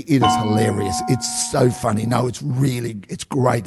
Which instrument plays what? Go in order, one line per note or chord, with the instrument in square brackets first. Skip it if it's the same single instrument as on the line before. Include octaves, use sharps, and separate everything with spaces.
[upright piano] A#3 F#5 C6 F#7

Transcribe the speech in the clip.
It is hilarious. It's so funny. No, it's really, it's great.